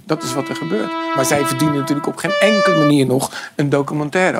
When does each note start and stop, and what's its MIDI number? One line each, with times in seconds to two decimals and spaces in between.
0.18 2.13 64
2.29 2.89 74